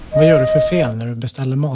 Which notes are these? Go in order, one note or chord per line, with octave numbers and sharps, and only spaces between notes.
D#5